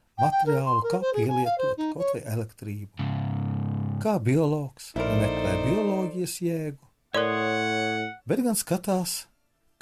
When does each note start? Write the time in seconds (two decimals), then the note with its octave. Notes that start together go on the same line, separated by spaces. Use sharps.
0.17 G5
0.30 G5
0.45 A#4
0.64 C6
0.83 A#4
1.00 C5
1.13 G#4
1.28 G#5
1.44 F5
1.57 C5
1.77 D#4
1.98 C#5
2.99 G#2 C#3
4.96 A#1 D#4 E4 A4 A#4 C5 D5
7.14 A2 A#4 C#5 D5 F#5 C6 D#6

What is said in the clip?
materiālu, kā pielietot kaut vai elektrību. Kā biologs nemeklē bioloģijas jēgu, bet gan skatās,